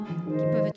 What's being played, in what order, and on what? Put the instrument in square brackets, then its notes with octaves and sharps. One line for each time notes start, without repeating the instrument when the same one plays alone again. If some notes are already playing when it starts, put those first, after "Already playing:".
Already playing: [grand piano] G#3 [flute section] G#4
[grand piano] F3
[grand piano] D#3 [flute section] C5 D#5
[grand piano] F3